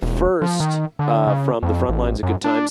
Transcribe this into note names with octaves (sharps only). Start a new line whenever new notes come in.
E1
F3
D#3
D3
C#3
F2
A1
F#2
D4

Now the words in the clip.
first uh, from the Front Lines of Good Times